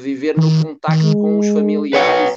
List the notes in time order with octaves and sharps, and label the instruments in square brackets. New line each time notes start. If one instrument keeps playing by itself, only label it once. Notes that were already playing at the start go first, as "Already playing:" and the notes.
[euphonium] G#3
[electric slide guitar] B4 C#5 F#5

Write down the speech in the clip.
viver no contacto com os familiares